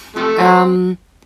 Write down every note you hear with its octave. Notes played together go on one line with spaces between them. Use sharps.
C3 F3 A3
F3 A3 C4